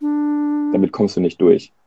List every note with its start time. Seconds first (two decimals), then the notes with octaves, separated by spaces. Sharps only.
0.01 D4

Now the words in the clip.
damit kommst du nicht durch.